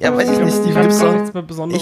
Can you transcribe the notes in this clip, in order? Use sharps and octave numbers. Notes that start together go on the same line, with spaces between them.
B3
G#3
G#3
G#3
G#3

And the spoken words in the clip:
Ja, weiß ich hab- nicht, Steve, Ich habe noch- nichts mehr Besonderes.